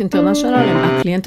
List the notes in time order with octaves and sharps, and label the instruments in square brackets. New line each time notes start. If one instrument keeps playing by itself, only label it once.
[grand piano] D4
[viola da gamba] C3 [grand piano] B3
[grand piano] C4